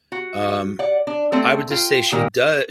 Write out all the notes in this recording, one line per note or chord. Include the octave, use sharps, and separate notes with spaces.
F#4
D5 F#5
D4
A3 C4 A4
F4 G5
A#2 D#3 G3 A#3 A#4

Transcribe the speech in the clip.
Um, I would just say she does.